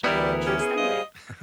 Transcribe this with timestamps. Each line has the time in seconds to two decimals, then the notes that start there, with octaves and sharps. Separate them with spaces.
0.04 D2 E3 G3 B3 E4 A#4 D5
0.46 C#4 G4
0.59 G#4
0.77 G3 C5 D#5 F5